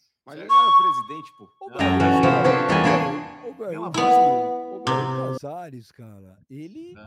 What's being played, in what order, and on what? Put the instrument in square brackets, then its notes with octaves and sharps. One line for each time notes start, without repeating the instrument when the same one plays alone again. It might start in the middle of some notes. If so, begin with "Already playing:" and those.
[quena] C#6
[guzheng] F#2 A3 G5 G#5 A#5
E3 C#4 F#4
C3 F3 B3 C4
F3 C4 D4 B4 C#5
E2 G3 A#3 G#5
G3 A#3 D4 E4 C#5 D#5
B3 E4
C3